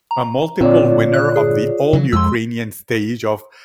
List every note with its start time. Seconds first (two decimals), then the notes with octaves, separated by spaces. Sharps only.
0.11 A#5
0.61 A#2 D3 C4 F4 C#5 D5
1.14 F#6
1.36 G#4
1.93 C#3 E3 F#3
2.13 F2 G#3 C6 E6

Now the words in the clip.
a multiple winner of the All Ukrainian stage of